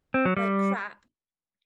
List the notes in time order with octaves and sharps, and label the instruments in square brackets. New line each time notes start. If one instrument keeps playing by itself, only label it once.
[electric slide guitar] C4
F#3
G3